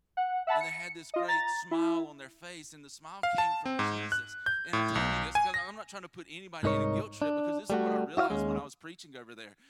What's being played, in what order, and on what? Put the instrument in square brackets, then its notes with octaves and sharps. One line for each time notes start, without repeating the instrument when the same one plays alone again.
[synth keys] F#5
E5 F#5 A5 B5
C#7
F4 D#5
A#5 A6
E4
[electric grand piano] F5
A5
C4
G#2
F#6
G6
A2
B1
G#5
A#6
[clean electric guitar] C2 G#2 D#4 A#4 C#5
D4
G3 A3 F#4
E4 F#4 D#5 F5
D#2 G#3 C#4